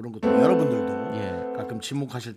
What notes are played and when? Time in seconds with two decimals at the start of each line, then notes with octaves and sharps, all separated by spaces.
0.23 A3 B3 C4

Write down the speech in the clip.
이런 것도 있고 여러분들도 예. 가끔 침묵하실